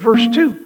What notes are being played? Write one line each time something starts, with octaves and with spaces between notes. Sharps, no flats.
A#3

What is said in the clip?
verse 2,